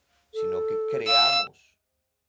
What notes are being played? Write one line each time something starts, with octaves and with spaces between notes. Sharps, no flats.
A4
F5 E6